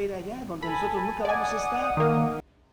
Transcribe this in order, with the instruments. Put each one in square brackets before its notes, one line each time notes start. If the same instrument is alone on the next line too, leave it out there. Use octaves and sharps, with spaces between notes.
[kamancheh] A4 G#5 [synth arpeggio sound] B5
[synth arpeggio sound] D5 D#5 G#5 [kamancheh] F#5 D#6
[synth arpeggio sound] D#3 A#3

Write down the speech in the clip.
ir allá, donde nosotros nunca vamos a estar.